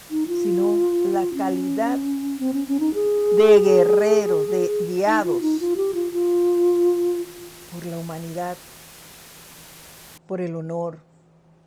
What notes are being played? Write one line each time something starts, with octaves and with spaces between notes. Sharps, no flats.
D#4
F4
C#4
C4
C#4
C#4
D#4
G#4
D#4
F4
D#4
F4
G4
F4
F4